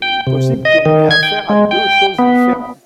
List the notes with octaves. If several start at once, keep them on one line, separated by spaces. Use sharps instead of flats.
G5
C3
D#5
D#3
G#6
G5
G#3
G5
B3